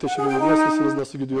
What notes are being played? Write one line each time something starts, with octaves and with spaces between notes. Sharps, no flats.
F#5
G#4
G5
D#4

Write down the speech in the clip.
Teşekkür ediyoruz. Nasılsınız? Nasıl gidiyor?